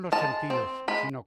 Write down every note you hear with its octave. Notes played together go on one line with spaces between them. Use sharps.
G#3 A5
C4
G#3 B5